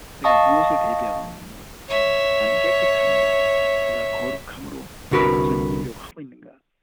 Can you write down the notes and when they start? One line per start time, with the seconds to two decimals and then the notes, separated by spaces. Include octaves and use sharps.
0.24 D#5 F5 A5 C#6 D#6
1.89 C#5 E5
5.11 C2 D3 F#4 A#4 B4